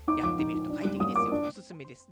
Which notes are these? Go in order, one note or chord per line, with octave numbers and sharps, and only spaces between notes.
D#4 D6
F3 D6
D#4
D#4
D4
G3
G3 D#6
A#3 D6
D4